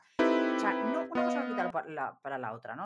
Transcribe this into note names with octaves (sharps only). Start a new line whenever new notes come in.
C4 D#4 E4 G4 A4 B4
B3 D#5 F5